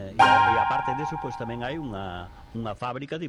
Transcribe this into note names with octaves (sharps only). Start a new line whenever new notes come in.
G5 G#5 A#5 C6 F6 G6